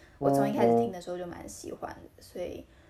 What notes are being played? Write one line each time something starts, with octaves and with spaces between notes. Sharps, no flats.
C#3
A#2